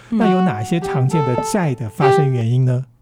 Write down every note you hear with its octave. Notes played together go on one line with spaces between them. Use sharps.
F#4
G4
A4
G4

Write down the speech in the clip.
那有哪些常见的债的发生原因呢？